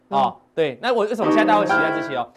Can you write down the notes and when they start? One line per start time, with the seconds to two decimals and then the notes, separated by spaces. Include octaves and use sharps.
1.22 B2 D#4 E4 F#4 G4
1.42 F3 F#3
1.69 G#2 A3 E4 G5 F6